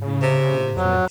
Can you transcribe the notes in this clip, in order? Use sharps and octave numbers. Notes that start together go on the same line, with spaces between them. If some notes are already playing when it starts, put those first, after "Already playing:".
C#3
C3
F2 F#3